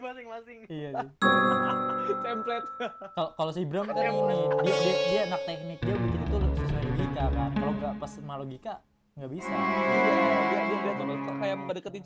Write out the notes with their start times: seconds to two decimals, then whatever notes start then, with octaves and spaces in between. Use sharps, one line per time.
1.22 G2 B2 C4 C#6 D#6 E6 G#6
3.92 D3 C5 G#5
4.66 C#4
5.82 A#2
5.95 A#2
6.08 E2
6.26 C#2
6.41 C#2
6.57 D3
6.69 D1
6.82 B2
6.99 C#3
7.20 C#2
7.33 C#3
7.56 G#3
9.40 G3 G#3 C#4 E4 F#4 C5
10.92 C#3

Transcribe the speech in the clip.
masing-masing. Iya. Template. Kalau kalau si Bram kan Template. ini dia dia dia anak teknik, dia bikin itu sesuai logika kan. Kalau nggak pas sama logika nggak bisa. Gitu Iya, sih. dia dia dia tuh kayak mau ngedeketin